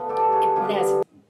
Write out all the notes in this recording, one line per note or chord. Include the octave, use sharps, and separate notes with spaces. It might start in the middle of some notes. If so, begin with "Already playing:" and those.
Already playing: D3 B3 F4
G4 A4
F#4 G#4
D3 G3 B3 F4 G4